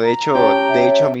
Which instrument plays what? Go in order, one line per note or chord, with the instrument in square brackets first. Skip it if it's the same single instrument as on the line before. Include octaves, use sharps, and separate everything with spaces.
[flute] A#5
[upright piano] C#4 G4 A5 [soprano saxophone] G5
[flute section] C#5 E5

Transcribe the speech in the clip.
de hecho, de hecho a mí